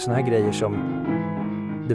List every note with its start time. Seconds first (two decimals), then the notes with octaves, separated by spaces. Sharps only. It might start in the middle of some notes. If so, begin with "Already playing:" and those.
Already playing: F#4
0.09 A#2 F3
0.41 G#2 D#3
0.72 F2 C3 D#3 F4
0.89 F4
1.05 G#2 E3 E4
1.37 G#2 D#3
1.69 D#3